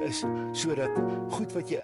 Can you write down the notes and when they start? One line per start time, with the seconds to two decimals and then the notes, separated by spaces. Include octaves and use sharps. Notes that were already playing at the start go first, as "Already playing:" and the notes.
Already playing: D#4
0.22 A#2 A#3
0.85 G#4
0.95 A#2 F#3 A#3 F#4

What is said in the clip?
is sodat goed wat jy